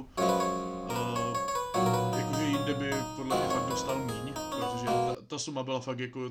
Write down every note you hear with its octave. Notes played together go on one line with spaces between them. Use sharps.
F#2 F3 G#3 C#5
B4
C#5
A#4
B4
C#5
C#5
C#5
B4
B1 A#2 F#3 C#5
A#4
B4
D#4
D#4
C#4
D#4
F2 D#3 G#3 F#4
C#5
B4
A#4
G#4
D#4
C#4
B3
B2 G#3 A#3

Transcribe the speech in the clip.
Uh, jakože jinde by podle mě fakt dostal míň, protože ta, ta suma byla fakt jako